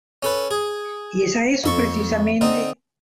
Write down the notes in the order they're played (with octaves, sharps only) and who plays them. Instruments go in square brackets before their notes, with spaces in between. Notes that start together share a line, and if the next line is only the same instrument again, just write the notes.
[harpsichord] C#4 A4 B4
G#4
F2 A4 C#6
D3 C4 D#4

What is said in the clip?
Y es a eso precisamente